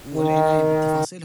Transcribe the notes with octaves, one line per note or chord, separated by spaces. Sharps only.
D#3